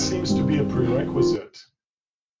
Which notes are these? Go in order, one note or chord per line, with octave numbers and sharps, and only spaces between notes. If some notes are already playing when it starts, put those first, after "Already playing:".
Already playing: G2 D#3 G3 C4
G2 D#3 G3 C4
F2 D#3 C4
D#3 C4 F4